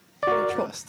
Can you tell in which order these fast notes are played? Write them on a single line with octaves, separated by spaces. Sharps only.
D5 F#4 A#4